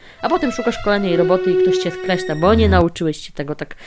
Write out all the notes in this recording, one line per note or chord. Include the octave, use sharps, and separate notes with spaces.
E5
F5
F#4
F#4
A#6
E2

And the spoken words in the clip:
a potem szukasz kolejnej roboty i ktoś cię skreśla, bo nie nauczyłeś się tego tak